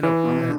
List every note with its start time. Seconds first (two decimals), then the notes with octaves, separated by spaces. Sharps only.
0.03 E3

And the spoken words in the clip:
know, uh, mm-hmm.